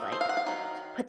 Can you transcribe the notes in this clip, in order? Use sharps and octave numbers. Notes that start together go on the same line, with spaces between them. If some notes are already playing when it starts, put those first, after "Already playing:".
Already playing: F3 A3 D#4
C5
F5
F#5
F5
D#3 F#3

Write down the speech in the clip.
like, put